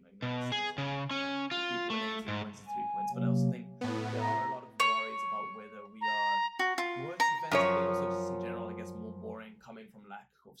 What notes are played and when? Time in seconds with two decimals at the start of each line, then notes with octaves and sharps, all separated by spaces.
0.22 B2
0.52 G#4
0.78 C#3
1.11 C#4
1.51 F4
1.90 A3
2.28 G#2
2.67 G#5
3.12 C3 F#3 A#3
3.81 A2 B3
4.19 A#5
4.80 C#5
6.01 A#5
6.59 F#4
6.78 F4
7.20 A#5
7.51 F#2 F3 C#5